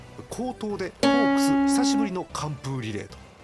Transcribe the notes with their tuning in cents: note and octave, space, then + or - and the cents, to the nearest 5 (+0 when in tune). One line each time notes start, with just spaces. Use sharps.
C#4 +0